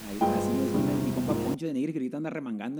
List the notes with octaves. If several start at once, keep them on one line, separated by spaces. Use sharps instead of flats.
G2 F3 G#3 G5
E2 C3 G3
G#2 F3 A#3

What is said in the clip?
Ahí- así me decía uno de mi compa Poncho de Negri, que ahorita anda remangando